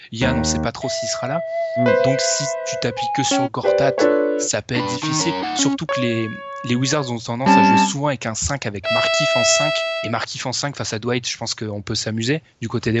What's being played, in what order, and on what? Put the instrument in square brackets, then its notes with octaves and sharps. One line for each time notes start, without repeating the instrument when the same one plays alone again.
[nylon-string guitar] D#2
[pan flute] E5
[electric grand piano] B4 C5
[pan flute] G#5
[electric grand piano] C#4 [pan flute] G5
[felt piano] G4 B4 C5 D5
D4 F4 A4 B4 C#5
[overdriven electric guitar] D4 B4
D#3
C#4 A#4
D#4 F#5
C#4
[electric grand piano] C#5
[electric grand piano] G3 C4 C#4 [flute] A5
[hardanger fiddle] E5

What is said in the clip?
Yann, on sait pas trop s'il sera là. Mm. Donc si tu t'appuies que sur Gortat, ça peut être difficile. Surtout que les, les Wizards ont tendance à jouer souvent avec un 5 avec Markif en 5. Et Markif en 5 face à Dwight, je pense qu'on peut s'amuser du côté des